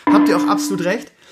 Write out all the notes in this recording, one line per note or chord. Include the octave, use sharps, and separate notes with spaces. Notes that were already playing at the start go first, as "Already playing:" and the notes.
D4